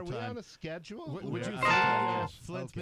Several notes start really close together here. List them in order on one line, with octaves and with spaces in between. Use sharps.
C5 D#5 A#4 A5 F#5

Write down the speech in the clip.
Are we time. on a schedule? W- would you flee time, uh, yes. Flint, Okay.